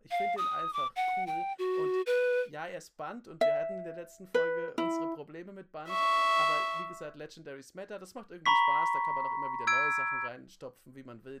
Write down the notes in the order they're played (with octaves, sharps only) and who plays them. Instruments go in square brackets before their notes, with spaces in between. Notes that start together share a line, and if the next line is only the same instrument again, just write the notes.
[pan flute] F5
D#6
D6
F#5
G5
F#4
B4
[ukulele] E5
B4
E4
[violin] E5 C#6
[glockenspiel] A#5 B5 C#6 B6
E6 G#6 D7